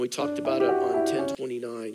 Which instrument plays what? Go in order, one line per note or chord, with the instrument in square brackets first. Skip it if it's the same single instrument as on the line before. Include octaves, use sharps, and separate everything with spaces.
[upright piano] D4
E4
G4
F#4
E4
C#4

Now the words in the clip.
we talked about it on 10 29